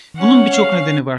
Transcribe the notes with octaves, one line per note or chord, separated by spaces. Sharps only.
C#4 F#5
F5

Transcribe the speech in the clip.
Bunun birçok nedeni var.